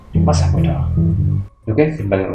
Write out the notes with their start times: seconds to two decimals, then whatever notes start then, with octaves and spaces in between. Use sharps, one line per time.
0.15 F2 E3 G3
0.36 C#3
0.56 E1 E3
0.77 E1
0.97 G2 E3
1.18 D3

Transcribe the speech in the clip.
masa bodoh. Oke, okay,